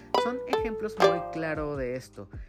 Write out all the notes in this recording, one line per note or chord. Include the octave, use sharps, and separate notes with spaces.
B4 B5
A4
F3 G4 D5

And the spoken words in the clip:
son ejemplos muy claros de esto.